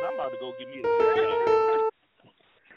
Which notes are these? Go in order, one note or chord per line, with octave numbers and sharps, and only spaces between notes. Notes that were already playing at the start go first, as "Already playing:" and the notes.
Already playing: C5
A#4
A4
A4
A#4
A4